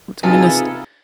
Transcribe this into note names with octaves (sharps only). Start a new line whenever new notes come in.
E2 C3 D#4 F4 G#4 A4 B4 G#5